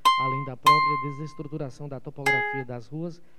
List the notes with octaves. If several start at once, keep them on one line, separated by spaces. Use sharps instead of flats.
C6
C6
G#4